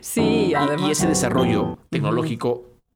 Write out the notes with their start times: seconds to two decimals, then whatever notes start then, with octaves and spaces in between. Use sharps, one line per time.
0.18 F#2 D#3 F3 F#3 G#3 C#4
0.54 B5 C6 E6 G6 A#6 B6
0.99 F#1 B1 F#4 G4 B4 C5
1.35 F2 A2 B3 G4 G5 G7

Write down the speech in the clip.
Sí, además. Y, ese desarrollo tecnológico